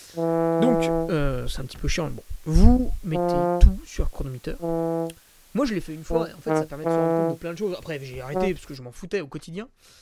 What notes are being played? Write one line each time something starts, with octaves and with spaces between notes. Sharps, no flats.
E3
F3
E3
E3
D#3
E3
F#3